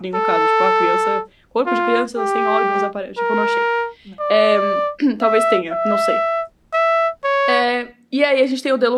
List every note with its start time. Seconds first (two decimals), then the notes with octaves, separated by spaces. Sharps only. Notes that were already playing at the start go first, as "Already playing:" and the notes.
0.15 A4
1.66 F4
2.17 G4
3.18 A#4
4.20 D5
5.22 E5
5.71 E5
6.73 E5
7.24 C#5